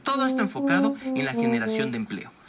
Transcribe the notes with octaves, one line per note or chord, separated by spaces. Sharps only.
C4
C#4
C4
A#3
A3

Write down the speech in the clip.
Todo esto enfocado en la generación de empleo.